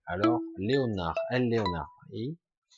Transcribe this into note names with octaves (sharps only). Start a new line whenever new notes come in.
E4
A6
E5
B5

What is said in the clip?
Alors, Léonard, elle Léonard. Oui.